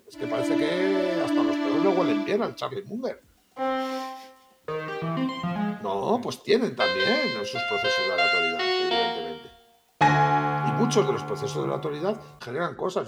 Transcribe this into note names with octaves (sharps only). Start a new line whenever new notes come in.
D4 E4 D5
C4
D#3
G4
E3
C4
C6
F3
G#3
C5
C5
F5
C5
F5
F#4
A#3
D2 G#5 A#6